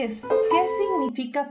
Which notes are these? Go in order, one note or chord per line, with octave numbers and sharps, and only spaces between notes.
B4
A4 C5
B5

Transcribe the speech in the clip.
es, ¿qué significa